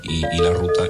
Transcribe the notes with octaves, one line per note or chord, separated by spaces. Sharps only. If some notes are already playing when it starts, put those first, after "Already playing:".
Already playing: C5
F4
F4 D5 F5
A4
C5
A4 D#5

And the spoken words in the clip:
y- y la ruta